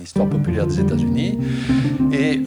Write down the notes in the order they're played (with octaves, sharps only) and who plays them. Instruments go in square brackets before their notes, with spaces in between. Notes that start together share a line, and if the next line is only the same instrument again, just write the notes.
[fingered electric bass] D2 D3 G3
D3
F2 D3 F3
F3
F2 D3 G3
A#3
C2 C3
C2 C3
D2 C3 C4
D4
D2 D3 C4